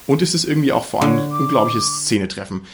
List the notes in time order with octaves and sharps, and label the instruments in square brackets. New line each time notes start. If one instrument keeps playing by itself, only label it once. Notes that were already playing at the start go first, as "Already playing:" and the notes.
[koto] D3 [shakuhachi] C#5
[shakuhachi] D6